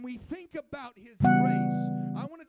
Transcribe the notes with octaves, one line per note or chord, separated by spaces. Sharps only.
C#3 E3 G3 B3 F#5